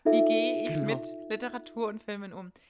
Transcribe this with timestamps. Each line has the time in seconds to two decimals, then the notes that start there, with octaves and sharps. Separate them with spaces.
0.05 D#4 F4 A4 E5